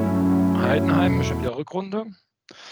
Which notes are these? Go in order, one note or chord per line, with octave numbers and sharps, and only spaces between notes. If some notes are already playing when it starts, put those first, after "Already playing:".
Already playing: G2 F#3 A3 C#4 E4
E2 B2 A3 E4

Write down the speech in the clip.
Heidenheim, schon wieder Rückrunde.